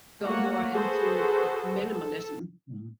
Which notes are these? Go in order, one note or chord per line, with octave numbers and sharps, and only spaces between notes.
A3 A#3 F#4 C#5 F#5
F#4 G#4 A4 B4 C5
A4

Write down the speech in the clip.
go more into like minimalism mm-hmm.